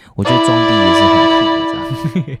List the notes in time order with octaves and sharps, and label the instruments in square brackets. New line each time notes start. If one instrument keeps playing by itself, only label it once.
[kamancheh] E4 D5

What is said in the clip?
我觉得装逼也是很酷的，这样。